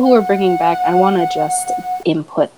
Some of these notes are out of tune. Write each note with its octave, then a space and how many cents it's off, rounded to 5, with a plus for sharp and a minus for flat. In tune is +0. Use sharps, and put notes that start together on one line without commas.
F#5 -15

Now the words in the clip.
who are bringing back. I want to just input